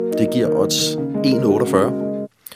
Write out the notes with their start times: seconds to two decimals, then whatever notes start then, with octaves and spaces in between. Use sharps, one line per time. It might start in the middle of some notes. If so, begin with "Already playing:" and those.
Already playing: F#3 A#3
0.11 D#4
0.28 D#4
0.45 D#3
0.63 A#3
0.79 D#3
0.97 C#3
1.14 G#3
1.32 A#4
1.49 F#4
1.67 C#3
1.84 G#3
2.01 G#3